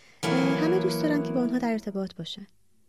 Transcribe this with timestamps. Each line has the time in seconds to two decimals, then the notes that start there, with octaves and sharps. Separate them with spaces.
0.23 E3 F#3 A#3 G#4